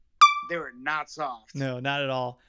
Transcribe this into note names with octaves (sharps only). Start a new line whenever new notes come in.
D6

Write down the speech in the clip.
They were not soft. No, not at all.